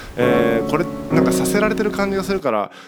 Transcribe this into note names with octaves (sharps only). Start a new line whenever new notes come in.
D3 F3 A3 C#4 F#4
C3 D#3 F#3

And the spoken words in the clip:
えー、これなんかさせられてる感じがするから